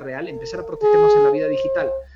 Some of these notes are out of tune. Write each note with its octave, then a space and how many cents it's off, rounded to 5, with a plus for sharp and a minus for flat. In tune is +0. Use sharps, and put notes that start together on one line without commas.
A#4 -45
G#4 +15
C5 +40